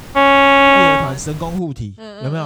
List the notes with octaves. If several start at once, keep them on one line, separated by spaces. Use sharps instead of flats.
C#4